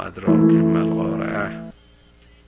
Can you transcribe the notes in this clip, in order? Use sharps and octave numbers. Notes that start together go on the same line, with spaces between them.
E3 A3 E4